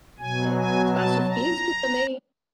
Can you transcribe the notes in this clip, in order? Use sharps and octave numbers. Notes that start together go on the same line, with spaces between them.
B2 F#3 G#5
G#5
A5
A#5